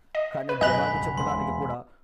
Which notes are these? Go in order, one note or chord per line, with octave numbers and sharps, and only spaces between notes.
D#5
B4
F#2 B2 D#5 G#5 B5 F#6 B6
B1 G2 C#3
E1 D#2 G#3 C6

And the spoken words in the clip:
కానీ జవాబు చెప్పడానికి కూడా